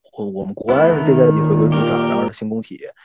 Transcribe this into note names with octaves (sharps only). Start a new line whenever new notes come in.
A3 B3 E4
D#3
A#2
A#2 G4 A#4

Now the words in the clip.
我我们国安是这赛季回归主场，然后是新工体，